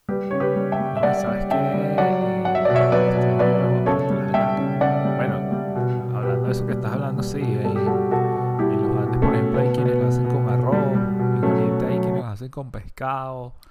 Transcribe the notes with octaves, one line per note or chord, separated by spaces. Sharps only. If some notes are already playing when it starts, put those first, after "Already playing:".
G3 G4 B4
C#3 C#5
G4 B4
G3
E5 G5
G3
E5
G3 D5 F#5
G3
C#3 E5 G5
G3
F#3 D5 F#5
F#3
F#3 F#5
E5
B2 D5
C#5 E5
F#3 B4 D5
B2
F#3 B4 D5
B2
C#3 A4 C#5
G3
G3 E5 G5
C#3
C#3 D5 F#5
G3
G3
G3
B2
B2
B2 G4 B4
G3
G3
G3
G3
B2
G3 A4
G4
G3 F#4 A4
B2 F#4 A4
B2
G3 E4 G4
B2
B2
A3 C#4
B2
B2 B3
B2
B3
B2
B2
B2
G3
G3
B2
F#3 A3 C#4
F#3
F#3